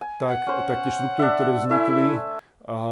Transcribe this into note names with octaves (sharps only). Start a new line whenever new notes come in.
G#5
F#5
C#4 C5
D4 E5
A3 E4 E5 G#5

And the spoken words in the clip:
tak, tak tie štruktúry, ktoré vznikli,